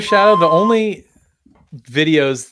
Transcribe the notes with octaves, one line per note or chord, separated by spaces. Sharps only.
C6